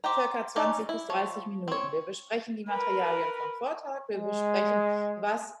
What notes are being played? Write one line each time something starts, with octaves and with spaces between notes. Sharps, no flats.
G4 C5 G5 A#5
C#4 D#4 D5 G#5
E4
F3 C#5
C4 C#5
A#4 B4
G#3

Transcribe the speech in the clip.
circa 20 bis 30 Minuten. Wir besprechen die Materialien vom Vortag. Wir besprechen, was